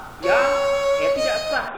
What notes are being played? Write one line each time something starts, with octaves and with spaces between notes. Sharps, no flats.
C#5
D#5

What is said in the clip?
yang eh, tidak sah